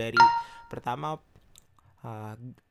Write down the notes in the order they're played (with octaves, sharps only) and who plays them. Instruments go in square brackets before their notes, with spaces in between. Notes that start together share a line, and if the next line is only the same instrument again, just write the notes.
[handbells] A#5 F6